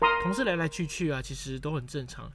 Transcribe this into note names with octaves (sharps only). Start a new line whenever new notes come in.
A#4 A#5 C6 D#6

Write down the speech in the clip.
同事来来去去啊，其实都很正常。